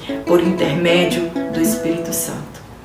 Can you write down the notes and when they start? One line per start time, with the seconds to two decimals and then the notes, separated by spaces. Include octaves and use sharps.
0.09 A2 C#4
0.27 F#2 E4
0.45 E2 E4
0.58 E4
0.63 C#4
0.87 A3 C#4
0.94 F#3
1.03 A3
1.11 E3 B3
1.35 E3 C#4
1.53 B3
1.66 A3
1.72 B3
1.89 A3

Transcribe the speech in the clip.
por intermédio do Espírito Santo.